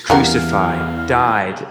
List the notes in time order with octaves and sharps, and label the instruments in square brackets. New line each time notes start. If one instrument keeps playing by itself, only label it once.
[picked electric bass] E2 E3 [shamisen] G3 A#4 F#5 [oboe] F5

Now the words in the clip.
crucified, died,